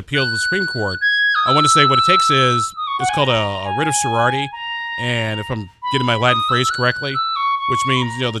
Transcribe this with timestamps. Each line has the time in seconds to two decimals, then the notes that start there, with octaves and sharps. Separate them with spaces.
0.15 F#6
1.01 G#6
1.35 D#6
1.46 E6
2.77 D#6
2.87 C#6
2.99 F#5
3.09 G#5
3.20 A#5
3.65 G#5
4.52 A#5
5.83 B5
6.27 D#6
6.49 E6
6.64 E6
6.70 F#6
7.14 E6
7.36 C#6
7.59 C#6
7.97 B5
8.02 A#5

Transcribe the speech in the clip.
appeal to the Supreme Court, I want to say what it takes is it's called a, a writ of certiorari, and if I'm getting my Latin phrase correctly, which means you know the